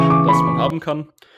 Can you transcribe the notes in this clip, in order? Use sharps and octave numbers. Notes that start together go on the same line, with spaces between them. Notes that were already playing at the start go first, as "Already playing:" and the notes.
Already playing: C#3 E3 C#6
D6
B5
C#6